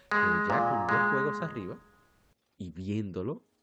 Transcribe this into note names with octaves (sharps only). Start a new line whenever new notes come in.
G#3
A#2
G#3